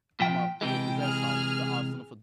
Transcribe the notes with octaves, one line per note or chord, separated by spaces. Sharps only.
A#2 F3 G5
C3 E3 G#3 G5
G#4 F6